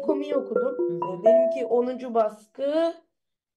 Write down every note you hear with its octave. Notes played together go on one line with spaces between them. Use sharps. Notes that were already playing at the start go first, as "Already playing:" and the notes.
Already playing: C#5
G4
B4
B4
F4
B5
E5